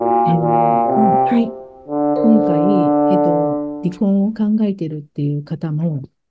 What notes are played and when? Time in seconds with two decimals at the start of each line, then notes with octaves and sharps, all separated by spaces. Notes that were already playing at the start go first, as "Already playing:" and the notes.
Already playing: A#2 E4 F#4
0.42 A#2
0.86 C3
1.88 D3
2.16 D3 A#4 C5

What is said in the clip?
あの、うん。本当に今回、えっと、離婚を考えているっていう方も、